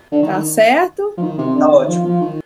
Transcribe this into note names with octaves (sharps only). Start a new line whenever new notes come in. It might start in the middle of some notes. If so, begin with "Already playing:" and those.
D3
D#3
F3
D#3
C3
D3
D#3
F3
F3
D#3